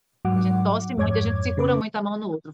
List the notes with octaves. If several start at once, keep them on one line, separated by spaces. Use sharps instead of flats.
G#2 F#3 F#5 D6
F2 G#2 C#5 D6 G#6
C#3 B4 D6